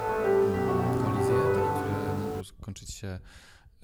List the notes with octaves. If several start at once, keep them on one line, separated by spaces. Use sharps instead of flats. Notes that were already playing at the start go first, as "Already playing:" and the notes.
Already playing: A1 A4 B4
A3
G3 G4
G3
B1 G4
B1 F#4
A1 G4
G2
F#4
G3 G4
G2 B4
G3 B4
A4
D3
G4
D3
D3
D2
D3